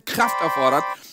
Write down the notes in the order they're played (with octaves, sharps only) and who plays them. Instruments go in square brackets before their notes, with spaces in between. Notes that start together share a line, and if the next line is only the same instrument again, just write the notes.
[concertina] C5 D5 G5 B5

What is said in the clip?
Kraft erfordert.